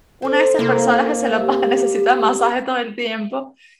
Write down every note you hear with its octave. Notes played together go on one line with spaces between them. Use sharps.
C4 A4 C5
C3 A#3 E4 C5
G4